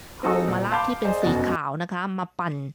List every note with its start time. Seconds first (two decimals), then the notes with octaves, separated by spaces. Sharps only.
0.23 C4 D#4 F#4 G#4 A4
0.48 A#2
0.72 F5 A5 B5 C6 D6 G6
1.05 G#4 C5 D5 D#5
1.22 F1 F#2 B2 F#4 D#5 A6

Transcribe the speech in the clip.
เอามะระที่เป็นสีขาวนะคะ มาปั่น